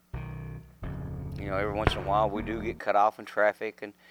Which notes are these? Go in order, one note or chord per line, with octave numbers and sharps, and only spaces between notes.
B1 D#3
D1 F2 C#3
C#2
E1 A#3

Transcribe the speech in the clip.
You know, every once in a while we do get cut off in traffic and,